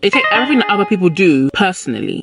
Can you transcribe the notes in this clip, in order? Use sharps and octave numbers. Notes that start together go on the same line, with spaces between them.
C5
D#5
D4
G#4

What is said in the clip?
They take everything that other people do personally.